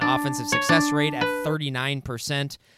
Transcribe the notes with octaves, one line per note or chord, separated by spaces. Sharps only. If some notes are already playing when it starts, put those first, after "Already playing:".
D4
C#5
D4
B4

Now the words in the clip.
offensive success rate at 39 percent.